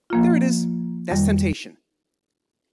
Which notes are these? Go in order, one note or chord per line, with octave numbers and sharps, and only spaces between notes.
F3 A#3 F4
F2 D#3 G3